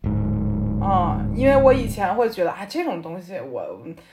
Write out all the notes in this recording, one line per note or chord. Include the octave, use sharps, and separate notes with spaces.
D1 G#2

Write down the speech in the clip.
嗯，因为我以前会觉得啊，这种东西我嗯